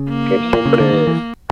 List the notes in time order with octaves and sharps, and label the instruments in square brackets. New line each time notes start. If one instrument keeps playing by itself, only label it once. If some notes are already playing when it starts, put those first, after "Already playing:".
Already playing: [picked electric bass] C#3
[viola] A#3
[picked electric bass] C#3
D3
D#3
E3